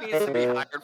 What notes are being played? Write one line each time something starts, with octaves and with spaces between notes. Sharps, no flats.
D#3
G#3
C#3
B2